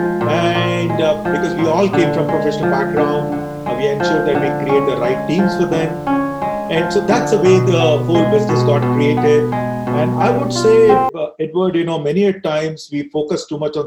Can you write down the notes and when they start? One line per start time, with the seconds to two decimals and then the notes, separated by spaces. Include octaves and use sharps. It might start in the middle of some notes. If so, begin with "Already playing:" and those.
Already playing: F3 G#3
0.21 A#2
0.55 A#2
0.89 G#3
1.25 F3
1.59 A#2
1.93 D3
2.29 G#3
2.63 F3
2.97 D3
3.32 D3
3.66 G#3
4.00 F3
4.35 D3
4.69 C#4
5.04 G#3
5.38 F3
5.72 D3
6.07 C#4
6.42 G#3
6.76 F3
7.10 D3
7.45 B2
7.80 B3
8.15 G#3
8.49 B2
8.82 B2
9.17 B3
9.52 G#3
9.87 B2
10.20 G3
10.55 F4
10.89 C4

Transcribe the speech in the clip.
And uh, because we all came from professional background, uh, we ensured that we create the right teams for them. And so that's the way the whole business got created. And I would say, uh, Edward, you know, many times we focus too much on